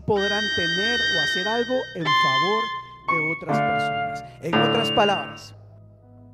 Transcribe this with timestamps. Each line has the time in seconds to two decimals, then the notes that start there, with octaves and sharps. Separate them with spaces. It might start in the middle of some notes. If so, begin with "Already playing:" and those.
0.18 G6 A#6
2.04 C6 A6
3.08 C#6 C#7
3.49 D3 A3 F5
4.53 A2 D3 F4 F7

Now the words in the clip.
podrán tener o hacer algo en favor de otras personas. En otras palabras,